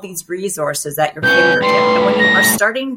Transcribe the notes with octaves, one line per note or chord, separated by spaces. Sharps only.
C2 C#4 B4 G6
A2 G3 C6
A#6